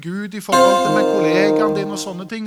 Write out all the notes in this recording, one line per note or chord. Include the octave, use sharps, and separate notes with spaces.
C4 F4 C5
D#3